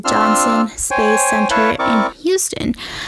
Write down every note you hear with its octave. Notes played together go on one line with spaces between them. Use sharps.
C4 D4 F4 C6 E6 F6
C5 C#5 G5 G#5
E4 B4 C#5 F5 A5 C#6
C4 E4 A#4 D5 C#6 D6